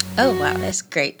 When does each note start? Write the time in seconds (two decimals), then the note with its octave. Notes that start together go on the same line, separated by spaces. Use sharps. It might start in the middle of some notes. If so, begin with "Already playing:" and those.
Already playing: F#2 F#3
0.21 F#4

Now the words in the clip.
Oh wow, that's great.